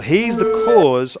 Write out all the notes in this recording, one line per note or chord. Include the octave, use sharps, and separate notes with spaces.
A#3
A4
D5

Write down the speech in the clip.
He's the cause